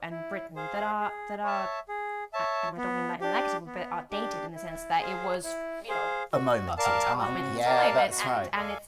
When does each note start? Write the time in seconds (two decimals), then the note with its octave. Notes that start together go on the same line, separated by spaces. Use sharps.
0.11 E4
0.56 G#4 C5 F5
1.00 G#4
1.44 C#5 E5 A5
1.88 G#4
2.33 C#5 E5 A5
2.77 B3
3.21 D4 G4
3.66 B3
4.11 D4 G4
4.55 E4
4.99 G#4 C5 F5
5.44 E4
5.88 G#4 C5 F5
6.33 F#4
6.77 A#4 D5 F5 A5
7.22 F#4
7.65 A#4 D5 F5 A5
8.11 F#4
8.55 A4 D5 F5 G#5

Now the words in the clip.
and Brittain that are that are. And I don't mean that in a negative, way, but are dated in the sense that it was, you know, a moment in time. a moment in yeah, time. that's and, right. and, and it's